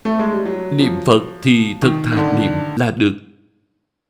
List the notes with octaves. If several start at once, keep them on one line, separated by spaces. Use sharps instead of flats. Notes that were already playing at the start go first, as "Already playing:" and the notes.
A3
G#3
G3
F#3
F3
D#3
D#3
D3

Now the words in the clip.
Niệm Phật thì thật thà niệm là được.